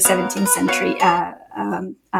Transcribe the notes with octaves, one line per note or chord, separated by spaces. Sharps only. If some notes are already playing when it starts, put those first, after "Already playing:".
B3 F#4 A#4 C#5 F5
A#4
B4
A#4
B3 F#4 B4 C#5 F5
C#5